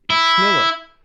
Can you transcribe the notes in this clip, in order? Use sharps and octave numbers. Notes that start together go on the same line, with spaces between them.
E4